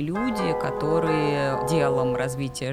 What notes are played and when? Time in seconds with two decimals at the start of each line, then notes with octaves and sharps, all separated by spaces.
0.14 G#3 G#4 C5
0.30 B2
0.38 G4 B4
0.45 B2
0.60 G#3
0.76 G#3
0.91 B2
1.06 B2 F4 G#4
1.22 G#3
1.36 G#3
1.53 B2
1.68 B2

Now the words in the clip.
люди, которые делом развития